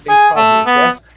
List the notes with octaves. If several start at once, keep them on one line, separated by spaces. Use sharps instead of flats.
G#4
A3
B3